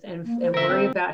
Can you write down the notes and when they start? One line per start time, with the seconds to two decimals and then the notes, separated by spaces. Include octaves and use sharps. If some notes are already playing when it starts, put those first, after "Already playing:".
0.25 A#3
0.39 C5
0.54 D3 A#4 E5
0.70 C4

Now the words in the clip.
and and worry about